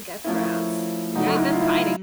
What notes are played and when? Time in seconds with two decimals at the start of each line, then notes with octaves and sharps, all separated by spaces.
0.24 F3 A3 C#4 E4 F4 A#4
1.15 C#3 F#3 A3 D4 D#4
1.27 D#4
1.38 E4
1.50 F4
1.61 E4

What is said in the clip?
good for us. Yeah. We've been fighting